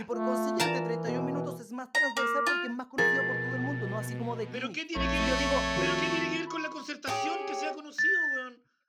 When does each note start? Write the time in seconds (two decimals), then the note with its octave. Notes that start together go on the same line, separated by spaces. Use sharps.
0.12 A3 F4
0.60 E3 A#4 A5 A#5
1.06 B2
1.95 A#5
2.17 A#3
2.47 F4
2.98 F2 B2 G#4 A#4 A6
4.96 A#1 F2 A#2 A3 C#5
5.76 D#3 F4 F#4
6.47 B5 C#6
7.07 C#4 G4 G#4
7.98 A6